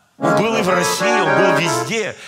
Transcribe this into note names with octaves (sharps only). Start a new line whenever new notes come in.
D3 D#3 G#3 A#3 C#4
B2 D3 A#3 C4
F2 A#3 A4 C#5 B5 D#6
D4 F#4 G#5
G3 G#3 C#4 D#4 C#5 G5
E4 F4 A4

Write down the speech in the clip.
Он был и в России, он был везде.